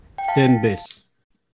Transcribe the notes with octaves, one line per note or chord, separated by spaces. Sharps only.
G5
F5 A5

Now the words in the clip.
10 بيس